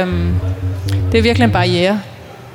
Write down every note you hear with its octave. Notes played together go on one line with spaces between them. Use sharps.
F2
F#2
F#2
F#2
G2
F#2
F2
G2
G#2
A#2